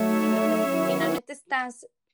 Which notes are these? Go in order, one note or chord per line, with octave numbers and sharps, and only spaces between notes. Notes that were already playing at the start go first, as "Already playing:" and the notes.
Already playing: F#3 A3 D#4 C#5 E5
D#3 F#3 C#4 E4